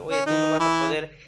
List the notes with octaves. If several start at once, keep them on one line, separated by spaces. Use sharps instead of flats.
C#4
D#3 D#4
E3 E4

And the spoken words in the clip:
oye, tú no vas a poder